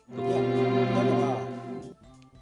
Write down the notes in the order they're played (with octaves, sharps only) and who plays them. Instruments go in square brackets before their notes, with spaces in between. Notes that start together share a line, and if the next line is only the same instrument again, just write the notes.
[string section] B2 G3 C4 F4